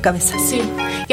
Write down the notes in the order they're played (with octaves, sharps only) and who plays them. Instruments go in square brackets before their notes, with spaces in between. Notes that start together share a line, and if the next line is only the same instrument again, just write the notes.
[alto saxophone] F#3
[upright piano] D3 [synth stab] C6
[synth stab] A#4 G#5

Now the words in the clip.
cabeza. Sí. Y